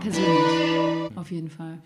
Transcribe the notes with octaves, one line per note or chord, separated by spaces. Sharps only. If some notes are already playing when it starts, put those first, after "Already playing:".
E3 D4 D#4 B4 D5 B5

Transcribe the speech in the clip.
Persönlich, auf jeden Fall.